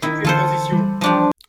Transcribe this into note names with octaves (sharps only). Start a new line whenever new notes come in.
D#3 E4
D3 E3 F4 A4 C5 C#7
E3 G3
F3 D4 G4